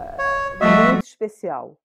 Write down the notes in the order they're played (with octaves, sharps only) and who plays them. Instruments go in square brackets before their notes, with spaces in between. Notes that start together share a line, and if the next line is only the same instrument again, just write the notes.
[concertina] C#5
[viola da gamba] F3 G3 A3 [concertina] F#4 E5 [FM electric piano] A4 D#5